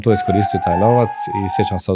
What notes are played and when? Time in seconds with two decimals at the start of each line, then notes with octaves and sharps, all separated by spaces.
0.09 F#5
0.27 F5
0.38 G5
0.50 G5
0.62 G#5
0.73 A5
0.82 G#5
1.32 A#5
1.42 F#5
1.51 G5
1.59 G#5